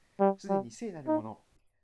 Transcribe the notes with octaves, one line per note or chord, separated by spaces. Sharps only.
G3
G3
D#4